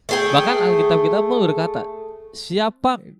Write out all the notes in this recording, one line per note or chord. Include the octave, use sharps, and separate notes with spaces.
A3 G#4 G5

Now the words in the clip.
bahkan Alkitab kita pun berkata siapa